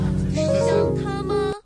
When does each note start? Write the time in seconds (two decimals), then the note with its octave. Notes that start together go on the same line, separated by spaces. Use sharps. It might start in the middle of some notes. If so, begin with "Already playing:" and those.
Already playing: F#1 F#2 D#3 F#3
0.37 D#5
0.48 C#5
0.61 A#4
0.72 G#4
0.84 C2 C3 D#3 F#3 G#4
1.30 G#4